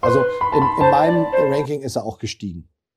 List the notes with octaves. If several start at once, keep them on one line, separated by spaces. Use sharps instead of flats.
B4 C5 C6
B5
A5
B5
C5 A5
D5
C5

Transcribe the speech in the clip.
Also im, in meinem Ranking ist er auch gestiegen.